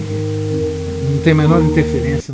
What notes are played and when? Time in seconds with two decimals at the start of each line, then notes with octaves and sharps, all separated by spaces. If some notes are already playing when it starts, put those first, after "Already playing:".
Already playing: G#2 D#3
0.53 F2 D#3
1.46 D#2 D#3 D#4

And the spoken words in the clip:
Não tem a menor interferência